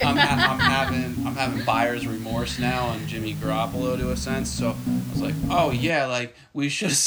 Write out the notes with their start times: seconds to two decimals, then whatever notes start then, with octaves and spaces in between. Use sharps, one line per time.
0.02 F#2 C#3 G#3 B3
0.30 F#2 C#3 G#3 B3
0.59 F#2 E3 B3
0.87 F#2 E3 B3
1.16 B2 A#3 C#4
1.45 B2 A#3 C#4
1.73 A#2 A#3 C#4
2.01 A#2 A#3 C#4
2.30 C#2 C#3 F#3 B3
2.58 C#2 C#3 F#3 B3
2.87 G#2 D#3 G#3
3.15 G#2 D#3 G#3
3.43 G#2 E3 G#3 C#4
3.72 G#2 E3 G#3 C#4
4.01 C#2 B2 F#3 A#3
4.30 C#2 B2 F#3 A#3
4.58 B2 F#3 B3
4.86 B2 F#3 B3
5.15 G#2 D#3 A#3 C#4
5.43 G#2 D#3 A#3 C#4
5.73 B2 A#3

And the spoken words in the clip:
I'm, ha- I'm having, I'm having buyer's remorse now on Jimmy Garoppolo to a sense. So I was like, oh yeah, like we should.